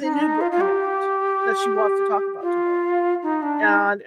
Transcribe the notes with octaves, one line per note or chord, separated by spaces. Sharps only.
D#4
D4
D#4
F4
F4
G4
F4
D#4
D4
D#4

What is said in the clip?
a new book coming out that she wants to talk about tomorrow. And,